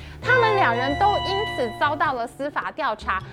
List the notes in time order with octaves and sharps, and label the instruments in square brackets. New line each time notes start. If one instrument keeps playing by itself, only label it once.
[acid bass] A#2 [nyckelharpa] C5
[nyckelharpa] B5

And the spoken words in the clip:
他们两人都因此遭到了司法调查。